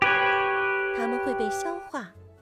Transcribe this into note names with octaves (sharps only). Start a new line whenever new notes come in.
G4 B4 C#5